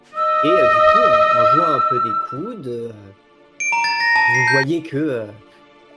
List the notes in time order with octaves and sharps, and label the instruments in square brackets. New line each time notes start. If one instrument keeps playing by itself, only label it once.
[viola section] D#5 [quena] E6
[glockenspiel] D7
A#5
A6
A#6
A5
C7
G6